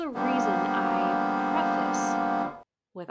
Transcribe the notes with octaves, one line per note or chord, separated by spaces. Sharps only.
D3 F3 G3 A#3 B3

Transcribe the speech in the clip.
a reason I preface with